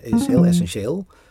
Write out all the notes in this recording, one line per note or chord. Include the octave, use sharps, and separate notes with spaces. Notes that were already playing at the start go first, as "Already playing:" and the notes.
A#3
C#4
C4
F3